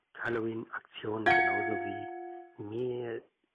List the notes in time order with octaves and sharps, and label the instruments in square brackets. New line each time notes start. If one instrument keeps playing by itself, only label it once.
[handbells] F4 F5 F#5 [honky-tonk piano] G#6 C#7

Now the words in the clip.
Halloween-Aktion genauso wie mir